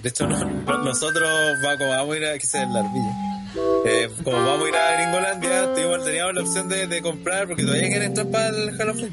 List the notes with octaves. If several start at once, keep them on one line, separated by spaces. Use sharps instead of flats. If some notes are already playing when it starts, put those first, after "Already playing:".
G#1 D2 G2
A3 B3 C#6 D6 F6
G6
G3 G#5
E4 G4 B4 E5 C#6
F4 G4
F5 G#5
C4
F3 C#4 A4
C3 F3 G3 G#3 A#3 B3
A#3